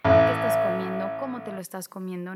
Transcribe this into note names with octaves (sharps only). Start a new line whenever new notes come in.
A1